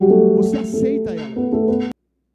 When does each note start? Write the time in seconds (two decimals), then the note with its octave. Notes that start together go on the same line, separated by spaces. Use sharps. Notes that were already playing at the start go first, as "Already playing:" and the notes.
Already playing: F#3 G3 F#4 G4
0.09 A3 A4
0.73 A3 A4
1.36 B3 B4
1.52 A3 A4
1.68 B3 B4